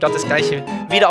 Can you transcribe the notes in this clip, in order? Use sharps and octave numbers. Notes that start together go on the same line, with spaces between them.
C3 E3 D#4 E4 G#4 A#4
C#3 F#3 B3 C#4 E4 C#5
D3 E3 F#4 G#4 A#4
C#3 F4
E2 G2 G3 G#3 G#5 A5
F#4 D5 F5 G#5 A#5